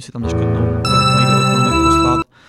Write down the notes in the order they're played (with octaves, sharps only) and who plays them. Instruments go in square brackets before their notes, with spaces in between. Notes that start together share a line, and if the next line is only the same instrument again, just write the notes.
[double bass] E2 A2
[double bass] C3 G3 [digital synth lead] E6
[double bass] D2 E4